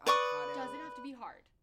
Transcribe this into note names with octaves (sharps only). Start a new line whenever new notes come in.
B4 D5 C#6 D#6